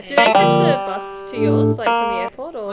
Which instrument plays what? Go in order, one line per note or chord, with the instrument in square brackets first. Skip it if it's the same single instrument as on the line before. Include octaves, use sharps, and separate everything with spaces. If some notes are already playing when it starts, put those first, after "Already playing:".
[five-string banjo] A#3
A3
[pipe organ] D3 F3 A#3 F4 A#4 [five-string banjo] G3
[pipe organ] A2 A3 D4 A4
[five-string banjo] A#3